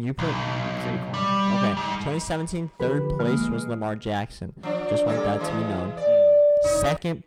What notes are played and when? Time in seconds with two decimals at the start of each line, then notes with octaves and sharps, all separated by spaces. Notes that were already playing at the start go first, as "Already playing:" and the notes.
0.19 B1
1.14 G3
1.77 G#2
2.80 D3 F3 G4 B4
3.19 G#3 A#3 F6
4.63 F3 D4
5.06 G3 A#3 A4
5.39 E3 G#3
5.97 D5
6.64 D#4 C#5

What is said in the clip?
you put Saquon. Okay, 2017 third place was Lamar Jackson. Just want that to be known. Hmm. Second